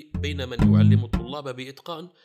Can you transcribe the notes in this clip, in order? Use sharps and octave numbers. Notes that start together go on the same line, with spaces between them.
F2
G#2 D#3
F3